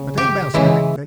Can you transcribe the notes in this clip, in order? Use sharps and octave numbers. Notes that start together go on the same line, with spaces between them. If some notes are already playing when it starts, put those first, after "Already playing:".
Already playing: C#3
G4
C#3 E3 G#3 E4